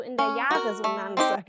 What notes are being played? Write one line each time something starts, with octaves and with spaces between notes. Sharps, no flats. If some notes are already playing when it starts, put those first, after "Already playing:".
C#4
F#4 A#4
A3
C4 D#4 G4 C5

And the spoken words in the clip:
in der Ja-Resonanz, sag